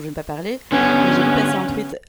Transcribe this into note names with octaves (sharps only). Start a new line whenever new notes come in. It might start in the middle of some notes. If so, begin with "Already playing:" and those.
D3 B3 C#4